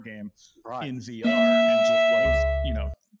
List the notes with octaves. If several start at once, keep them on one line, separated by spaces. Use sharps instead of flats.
A#3 E5
C#2